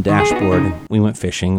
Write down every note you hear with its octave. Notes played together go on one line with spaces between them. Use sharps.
D#3
G#4
B3 D#4
F#4
D#4
C#3 D#4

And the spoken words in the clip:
dashboard and we went fishing.